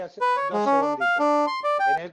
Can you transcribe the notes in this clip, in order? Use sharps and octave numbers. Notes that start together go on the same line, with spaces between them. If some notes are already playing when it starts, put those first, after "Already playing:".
B4
C#5
G#3
C#4
D4
F5
D4
C6
D5
G5